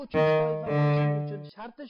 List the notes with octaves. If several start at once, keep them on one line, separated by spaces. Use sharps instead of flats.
D#3
D3